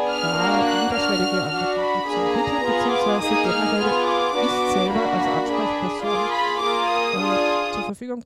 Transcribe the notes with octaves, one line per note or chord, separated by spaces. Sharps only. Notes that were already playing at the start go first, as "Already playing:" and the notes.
Already playing: B3 D4 G#4
F6
A#3 D4 F#4
F#6
D4 F#4 F6
D4 F#4 F6
B5
A#3 D4 G#4
A#5
B3 F4 G#4
D6
A#3 D#4 G#4 D#6
F6
B3 F4 G#4
D6
B3 D4 F#4
A#3 D4 F#4 B5
B5
D4 G#4 B5
A#3 F4 G#4 D6
B5
A#3 F4 G#4 D6
D#6
D4 F4 G#4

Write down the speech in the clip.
da niederschwellige Angebote zu entwickeln, beziehungsweise generell ich selber als Ansprechperson äh, zur Verfügung